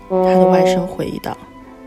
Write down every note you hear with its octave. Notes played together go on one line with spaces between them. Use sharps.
F#3